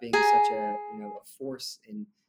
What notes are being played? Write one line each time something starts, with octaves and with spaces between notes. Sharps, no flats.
G#4 G#5 A#5